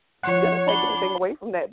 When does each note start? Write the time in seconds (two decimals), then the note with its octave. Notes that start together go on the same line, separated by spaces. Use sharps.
0.23 F3 C#5 F#5
0.68 D4 B5 G7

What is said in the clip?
going to take anything away from that.